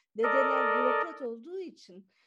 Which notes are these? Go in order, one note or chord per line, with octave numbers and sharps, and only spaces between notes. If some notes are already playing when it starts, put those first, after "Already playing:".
A4 A#4 D5 D#5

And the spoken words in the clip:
dedeler bürokrat olduğu için